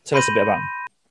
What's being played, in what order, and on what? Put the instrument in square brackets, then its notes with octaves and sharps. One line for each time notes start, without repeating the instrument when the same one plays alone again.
[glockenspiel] B5 C6 G6 A#6 D#7